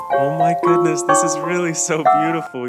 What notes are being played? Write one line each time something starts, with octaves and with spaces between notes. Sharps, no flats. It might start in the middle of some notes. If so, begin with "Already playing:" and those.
G4 C#5 F5 G#5
F5
F4 C#6 E6
D#4 C#5 G5 C#6 D6
E5 F#5 D6 E6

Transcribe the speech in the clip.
Oh my goodness, this is really so beautiful,